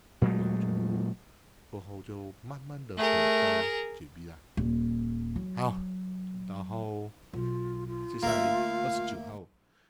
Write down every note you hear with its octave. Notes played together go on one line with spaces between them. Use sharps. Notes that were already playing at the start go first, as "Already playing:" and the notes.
A#2 F#3 G#3 A3
A3 G#4 A#4
D#1
F#3
B1 F4
F4
D3 A3 A#3 E5 F5